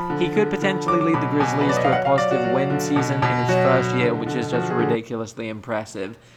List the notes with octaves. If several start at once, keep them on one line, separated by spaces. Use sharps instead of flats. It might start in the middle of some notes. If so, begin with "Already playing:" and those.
Already playing: F3 B5
D3
D3
D3
F#3 D6
D6
B2 B5
B2 G#5
B4
F#3 D5
D#5
F5
F#3 F#5
F5
F#3 D5
F#4
F#3
D3
B2
B2
F#3 F#4
F#3
D3
D3
F3 F#4
G#4
D3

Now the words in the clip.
He could potentially lead the Grizzlies to a positive win season in his first year, which is just ridiculously impressive.